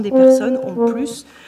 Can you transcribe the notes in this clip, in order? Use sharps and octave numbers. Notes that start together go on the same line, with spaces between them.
C4
A#3